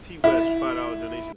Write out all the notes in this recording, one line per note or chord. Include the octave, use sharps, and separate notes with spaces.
E4